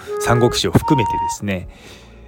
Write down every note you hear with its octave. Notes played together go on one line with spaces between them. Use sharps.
G#4
A#5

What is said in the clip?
「三国志」を含めてですね